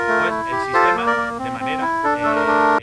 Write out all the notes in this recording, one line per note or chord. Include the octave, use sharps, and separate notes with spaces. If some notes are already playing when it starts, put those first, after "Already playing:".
Already playing: F4 A#4
A3
E4
G4
F4 A4 C5
A#3
A#4 D5
A#3
C4
C4
E4
D4 A4
A3 A4
A#4
D4